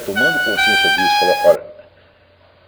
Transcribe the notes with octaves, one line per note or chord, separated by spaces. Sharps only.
F#5
G5
G#5